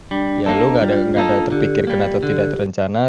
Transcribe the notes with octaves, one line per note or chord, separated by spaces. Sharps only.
G3 D4
A#3 D#4 A4
G3 F4
A#3 D#4 A4
D3 G4
G3 A#3
D3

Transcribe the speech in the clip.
ya lu nggak ada nggak ada terpikirkan atau tidak terencana